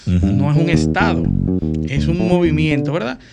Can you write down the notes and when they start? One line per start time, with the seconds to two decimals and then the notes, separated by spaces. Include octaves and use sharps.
0.23 G2
0.56 D3
0.73 D#2
1.00 E2
1.24 F#1
1.48 F#2
1.62 D#2
1.97 D2
2.20 A2
2.32 F3
2.45 E2
2.71 D3